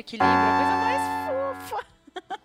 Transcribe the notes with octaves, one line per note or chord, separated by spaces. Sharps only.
F#2 A5